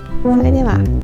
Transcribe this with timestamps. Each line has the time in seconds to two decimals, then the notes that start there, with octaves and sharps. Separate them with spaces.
0.25 B3
0.43 E2
0.59 D1
0.72 G2
0.86 B1